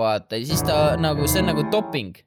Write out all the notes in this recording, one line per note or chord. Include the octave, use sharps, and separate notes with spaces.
D#1 G#1 G#2 D#4 B6
E2 A2 A5 E7
F1 D#2 A#4 B4 C7
G#3 A3 E4 C#5 D5 G5
E4 C6 C#6 F6 A6
C#5 G5 G#5 A#5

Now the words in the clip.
vaata, ja siis ta nagu, see on nagu doping,